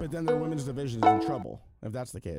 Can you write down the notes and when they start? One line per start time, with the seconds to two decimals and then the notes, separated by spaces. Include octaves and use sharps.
0.28 B3
1.03 E4 A4 F#5